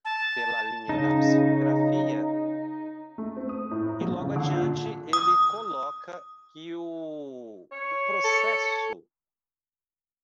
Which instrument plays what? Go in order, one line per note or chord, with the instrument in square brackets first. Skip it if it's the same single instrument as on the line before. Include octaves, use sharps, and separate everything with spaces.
[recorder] A5
[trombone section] C#3 [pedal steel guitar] D#4
[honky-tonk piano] A3
C4
D#6
A2
A#5
A#1
C#3
D3
A#2
[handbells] D#6
[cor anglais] C#5
[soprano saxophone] A4